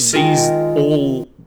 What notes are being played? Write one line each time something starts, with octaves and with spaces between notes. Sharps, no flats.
D#3 G#3 F4 A#4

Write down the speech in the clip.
sees all